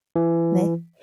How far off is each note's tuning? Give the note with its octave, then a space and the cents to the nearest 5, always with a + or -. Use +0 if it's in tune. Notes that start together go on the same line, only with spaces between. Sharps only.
E3 +25